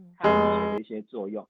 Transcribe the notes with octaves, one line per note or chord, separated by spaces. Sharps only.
F1 G#3